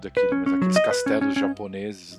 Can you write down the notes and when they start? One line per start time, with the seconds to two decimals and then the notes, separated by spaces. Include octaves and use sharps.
0.17 B4
0.32 C#4
0.46 C#4
0.62 F#3
0.76 D#5
0.91 B4
1.06 C#4
1.21 C#4
1.36 C#4